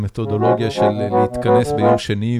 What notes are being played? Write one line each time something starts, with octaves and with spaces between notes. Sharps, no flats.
C#3
F3 G#3 C#4 F#4
C#3
F3 G#3 C#4 F#4
B2
F#3 B3 F#4 B4
B2
F#3 B3 F#4 B4
D3
G#3 B3 F4